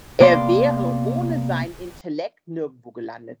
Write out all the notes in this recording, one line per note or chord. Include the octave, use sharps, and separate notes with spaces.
C3 A#3 B3 D5 F5 C6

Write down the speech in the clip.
Er wäre ohne sein Intellekt nirgendwo gelandet.